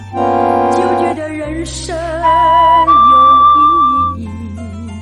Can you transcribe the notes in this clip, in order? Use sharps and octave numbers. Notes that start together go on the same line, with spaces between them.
A#3 B3 C#4 F4 G5
B5
D6